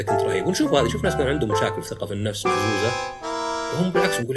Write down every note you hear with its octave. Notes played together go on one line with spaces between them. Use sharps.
G4 A4 E5 F5 G#5 A5
C#3 C#5
D#2 B2 C6
D2 F#4 E5 G5 E6 F#6
A4 C5
B3 C4 F#4 G#5 D6
A#3 E4
B3 D4 G4 B4 D5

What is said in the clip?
إذا كنت رهيب. ونشوف هذا شوف ناس كان عندهم مشاكل ثقة في النفس مهزوزة وهم بالعكس نقول